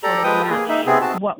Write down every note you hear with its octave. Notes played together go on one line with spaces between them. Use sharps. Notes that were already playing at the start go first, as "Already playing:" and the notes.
G4 A4 D5 A#5
F3 G#3 B4 G5 D#6
A#3 G#4
D#4 E5
C3 B3 C4 G#4
C4 F#4 A5